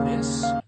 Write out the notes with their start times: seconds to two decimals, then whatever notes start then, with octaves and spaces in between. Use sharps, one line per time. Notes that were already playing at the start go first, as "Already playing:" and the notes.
Already playing: D#2 C#3 A#3 F5
0.43 F5